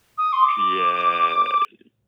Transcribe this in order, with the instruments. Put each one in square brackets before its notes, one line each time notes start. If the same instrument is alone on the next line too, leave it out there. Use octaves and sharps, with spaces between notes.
[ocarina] D#6
C6
D6